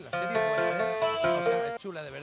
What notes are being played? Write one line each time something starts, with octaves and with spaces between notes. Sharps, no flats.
F3
A3
F3
A3
E4
F3
A#3